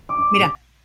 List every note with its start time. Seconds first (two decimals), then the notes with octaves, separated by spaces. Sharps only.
0.09 D6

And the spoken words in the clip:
Mira,